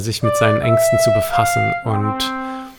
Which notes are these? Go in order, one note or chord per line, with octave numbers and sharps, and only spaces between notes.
D5
E5
F5
C4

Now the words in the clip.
sich mit seinen Ängsten zu befassen. Und